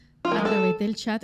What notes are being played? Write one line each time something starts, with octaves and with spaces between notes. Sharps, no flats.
F4
A#3
G#3
A4